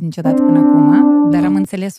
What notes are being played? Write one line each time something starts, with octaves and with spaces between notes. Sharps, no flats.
C4 D4